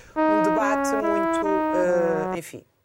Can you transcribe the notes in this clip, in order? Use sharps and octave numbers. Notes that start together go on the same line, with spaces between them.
D#4
C#4
E4
D#4
F#3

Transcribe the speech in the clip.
um debate muito, uh, enfim,